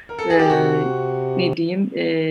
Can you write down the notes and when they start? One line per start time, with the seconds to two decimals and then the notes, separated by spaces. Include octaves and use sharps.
0.09 A#4
0.19 A4
0.30 G#4
0.39 G4
0.50 C3 F#4